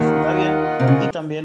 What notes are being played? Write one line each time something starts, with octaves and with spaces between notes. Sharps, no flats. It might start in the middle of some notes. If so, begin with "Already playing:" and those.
Already playing: D#2 D#3 F4 A#4 D#5 F#5
C3
C#3